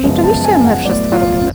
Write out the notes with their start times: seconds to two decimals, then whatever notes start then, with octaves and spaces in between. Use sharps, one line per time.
0.03 F#2 C#3 F3 G#3 B3
0.23 A5
0.44 G#5
0.65 F#5
0.85 A2 F#3 B3 D5
1.12 F4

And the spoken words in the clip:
rzeczywiście my wszystko robimy